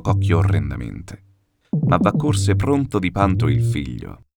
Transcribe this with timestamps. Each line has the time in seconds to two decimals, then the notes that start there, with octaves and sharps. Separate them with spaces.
0.08 G2
1.73 D3
1.83 A#2
1.87 C3
2.01 F3
2.14 D3
2.28 G2
3.22 F2
3.30 G2
3.39 A#2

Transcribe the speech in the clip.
cocchio orrendamente. Ma v'accorse pronto di panto il figlio,